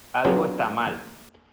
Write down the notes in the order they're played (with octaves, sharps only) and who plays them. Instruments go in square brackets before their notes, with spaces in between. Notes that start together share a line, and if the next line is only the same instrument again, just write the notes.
[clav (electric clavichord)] F#3 B3 C4 D4 F4 G#4